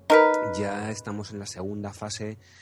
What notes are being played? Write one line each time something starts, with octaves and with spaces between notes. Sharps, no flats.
D#4 A#4 B4